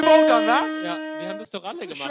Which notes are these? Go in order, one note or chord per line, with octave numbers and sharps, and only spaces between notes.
D#4 D#5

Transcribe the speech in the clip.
we've all done that. Ja, wir haben das doch alle gemacht.